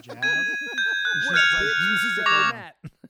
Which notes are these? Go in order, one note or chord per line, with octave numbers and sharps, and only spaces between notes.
G#6 D#7
G6
F#6
F6 F#6 G#6 C#7 F7
C#6 D6 G#6 A#6 F7